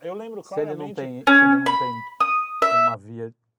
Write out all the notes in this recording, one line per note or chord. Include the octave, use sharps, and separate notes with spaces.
C#4
B5
D#6
E5